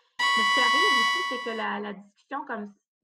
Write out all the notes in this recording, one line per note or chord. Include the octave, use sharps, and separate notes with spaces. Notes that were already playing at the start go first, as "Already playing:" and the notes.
B5 C#6